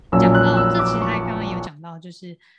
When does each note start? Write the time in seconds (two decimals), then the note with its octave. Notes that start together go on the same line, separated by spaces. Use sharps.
0.12 A#1 A#2 F#3 C#4 E6
0.35 F#6
0.57 E6
0.79 D6
1.02 C#6